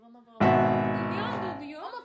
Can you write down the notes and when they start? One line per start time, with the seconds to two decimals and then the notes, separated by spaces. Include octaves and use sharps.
0.40 G#1 B2 E5 F#5